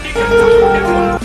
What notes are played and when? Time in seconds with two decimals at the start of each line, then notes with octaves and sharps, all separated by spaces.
0.15 A#4
0.31 A#4
0.39 A4
0.62 G4
0.85 F4